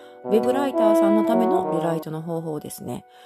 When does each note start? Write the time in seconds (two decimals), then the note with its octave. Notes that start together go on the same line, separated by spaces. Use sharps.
0.25 B2
0.74 E4
1.33 F#3
1.64 D#3